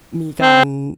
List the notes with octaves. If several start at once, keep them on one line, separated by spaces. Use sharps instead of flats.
C4